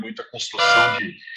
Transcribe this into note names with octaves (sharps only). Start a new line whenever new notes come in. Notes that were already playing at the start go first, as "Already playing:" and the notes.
B4 D5 D#5 F5